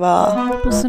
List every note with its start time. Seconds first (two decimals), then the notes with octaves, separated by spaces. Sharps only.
0.17 G#3
0.35 B3
0.50 B4
0.68 C#2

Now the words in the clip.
war. Musst du